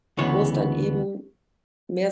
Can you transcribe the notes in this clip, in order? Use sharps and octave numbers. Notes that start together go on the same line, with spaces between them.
D2 C#3 E3 G#3 B3 C#5